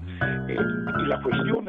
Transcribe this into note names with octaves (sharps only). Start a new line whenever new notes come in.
C2 F#6 G#6
A#2 F3 G#3 F6 G6
F6
C#2 E6 F#6
C3 E3 A3 C#4 F6 G6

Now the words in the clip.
-huh. eh, y la cuestión